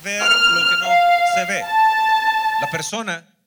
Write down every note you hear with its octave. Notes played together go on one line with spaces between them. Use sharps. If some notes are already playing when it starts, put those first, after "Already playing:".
F6
F5
A5